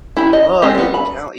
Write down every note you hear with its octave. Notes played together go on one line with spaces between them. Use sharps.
E4 G4 B5
D#5
G#3 C4 G4
G3 B3
B5